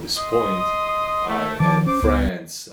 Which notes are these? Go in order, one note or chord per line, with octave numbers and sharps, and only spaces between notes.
D#5 C6 D#6
A3
D#3 F3 A5 D6
C#4 C5 D6
C#2 F#3 B3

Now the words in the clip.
this point. I had friends,